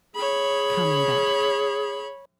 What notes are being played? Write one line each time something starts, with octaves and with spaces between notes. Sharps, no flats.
G#4 C#5 B5